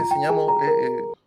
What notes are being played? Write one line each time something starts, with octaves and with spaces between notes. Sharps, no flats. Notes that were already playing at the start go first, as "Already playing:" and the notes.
Already playing: F4 A#5
G5
G#4 G#5
A#5
A#4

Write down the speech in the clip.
enseñamos eh, eh,